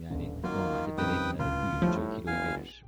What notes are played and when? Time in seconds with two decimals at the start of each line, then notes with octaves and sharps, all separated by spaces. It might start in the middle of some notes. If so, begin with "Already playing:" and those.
0.10 D#1 A1 D3
0.44 D#3 F#3 A#3 C#4 F4
0.98 F2 C#3 G3 B4 G5 D#6
1.39 D1 C#2 F4
1.82 A2 F3 G3 A3 D#4
2.27 F#1 B3 F5 G#5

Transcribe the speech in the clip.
Yani normalde bebek e, büyüyünce o kiloyu verir.